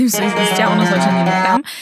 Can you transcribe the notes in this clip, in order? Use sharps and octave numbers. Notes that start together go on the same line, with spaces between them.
G#3
A#3
G#3
F#3
F3
F3
C3
C3
F#3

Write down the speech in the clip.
им са изцяло насочени на там